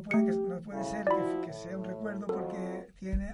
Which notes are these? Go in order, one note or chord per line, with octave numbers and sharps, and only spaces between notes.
A3 G4 C#7
A2 C#3
F3 E4 F#4 D5 B5
A2
F2 F#3 A4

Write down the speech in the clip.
puede que, no puede ser que, que sea un recuerdo porque tiene